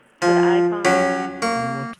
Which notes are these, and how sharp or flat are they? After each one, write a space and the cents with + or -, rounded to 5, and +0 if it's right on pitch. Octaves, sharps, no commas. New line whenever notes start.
F3 +0 G#5 +35
F#3 +0 C#4 +0 G4 +35
A#3 -15 C#6 +0